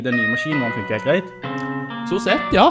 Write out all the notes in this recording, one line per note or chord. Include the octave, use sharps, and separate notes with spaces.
D#5
F#3 B4
C#3 C4
A#3
F#3 D5